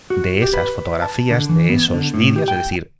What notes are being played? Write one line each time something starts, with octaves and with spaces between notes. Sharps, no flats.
F#4
G4
B4
A5
D3
E3
B3
D3
A2
G4
G5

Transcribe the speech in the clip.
de esas fotografías, de esos vídeos, es decir,